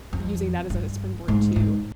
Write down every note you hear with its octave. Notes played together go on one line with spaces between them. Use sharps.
F2
G2
G#2
G#2